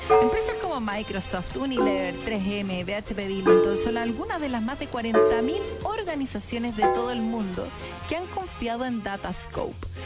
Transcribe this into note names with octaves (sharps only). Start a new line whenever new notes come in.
A4 C#5 F#5 A#5
C#4 F#4 B4
D4 F4 A4 C5 D#5
D#4 F#4 A4 C#5 E5
F#4 B4 D#5 G5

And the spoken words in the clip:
Empresas como Microsoft, Unilever, 3M, BHP Billington son algunas de las más de 40.000 organizaciones de todo el mundo que han confiado en Datascope